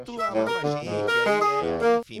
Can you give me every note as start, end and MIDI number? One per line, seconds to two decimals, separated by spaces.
0.19 0.28 76
0.33 0.43 45
0.47 0.58 70
0.63 0.78 50
0.86 1.03 44
1.08 1.24 70
1.26 1.41 56
1.41 1.60 68
1.61 1.77 40
1.81 1.96 58